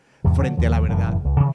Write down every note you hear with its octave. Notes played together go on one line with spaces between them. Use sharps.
E2 G#2 C3
D3 F#3
D#2 F3
F1 F#2 A2 E3
C#2
G2 C3 D#3 E3